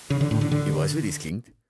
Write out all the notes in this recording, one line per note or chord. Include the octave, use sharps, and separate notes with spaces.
C#3
D3
A2
D3
D3